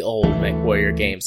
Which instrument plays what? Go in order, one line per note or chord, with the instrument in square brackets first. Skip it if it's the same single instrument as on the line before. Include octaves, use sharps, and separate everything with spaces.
[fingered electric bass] D2 E3 A3